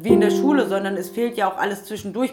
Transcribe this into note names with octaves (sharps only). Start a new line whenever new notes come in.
G3 F4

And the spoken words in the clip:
wie in der Schule, sondern es fehlt ja auch alles zwischendurch